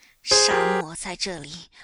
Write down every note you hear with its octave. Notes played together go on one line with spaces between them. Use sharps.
G#4 C5
G4 A#4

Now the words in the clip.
沙漠在这里，